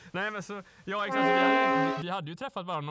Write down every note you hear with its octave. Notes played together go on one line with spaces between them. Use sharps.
C4 C#4 G#4 E5